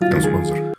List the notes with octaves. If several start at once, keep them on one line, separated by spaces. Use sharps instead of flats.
F#3 F4
D#3
G#4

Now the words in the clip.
Kao sponsor.